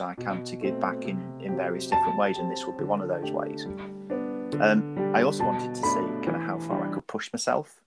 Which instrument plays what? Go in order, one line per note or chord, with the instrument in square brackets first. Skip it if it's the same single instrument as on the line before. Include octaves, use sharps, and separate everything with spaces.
[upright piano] B2
A3 C4
C3
F#3 C4 G4
[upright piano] F#3 [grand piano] A5
[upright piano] C4 G4
D3
A3 D4 G4
G3
B3 D4
D3
G3 D4 G4
[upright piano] B2 [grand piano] A5
[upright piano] A3 D4 [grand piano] B5
[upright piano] E3
G3 D4 G4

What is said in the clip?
I can to give back in in various different ways, and this would be one of those ways. Um, I also wanted to see kind of how far I could push myself.